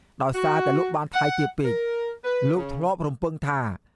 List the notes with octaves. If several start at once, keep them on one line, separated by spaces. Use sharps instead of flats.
F#4
F#5
A#4
B4
C#3